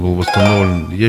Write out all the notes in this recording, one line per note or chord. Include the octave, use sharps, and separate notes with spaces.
F#5
G#5
F5
D#5
D6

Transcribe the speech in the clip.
был восстановлен. Я